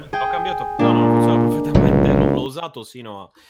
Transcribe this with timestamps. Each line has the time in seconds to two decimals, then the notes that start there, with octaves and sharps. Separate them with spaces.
0.13 G#4 G5
0.79 A#2 G#3 A#3 D4
1.75 G1 C#2 A#2 F#3